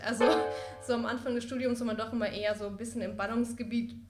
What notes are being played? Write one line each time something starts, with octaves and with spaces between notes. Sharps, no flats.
A4 C5 D5 F#5 G#5 G6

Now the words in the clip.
Also so am Anfang des Studiums war man doch immer eher so ein bisschen im Ballungsgebiet,